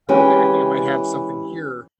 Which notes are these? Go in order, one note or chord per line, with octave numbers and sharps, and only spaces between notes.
E3 G#3 C#4 G4